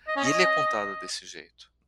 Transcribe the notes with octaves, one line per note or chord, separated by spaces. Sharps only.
D#5
C#4
D#5